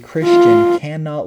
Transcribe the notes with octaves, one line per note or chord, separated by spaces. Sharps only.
F4